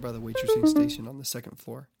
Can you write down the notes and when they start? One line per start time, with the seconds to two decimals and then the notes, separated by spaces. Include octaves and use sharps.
0.35 C5
0.48 A4
0.63 D#4
0.76 D4